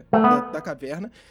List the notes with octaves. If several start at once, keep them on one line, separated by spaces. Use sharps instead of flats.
A3
B3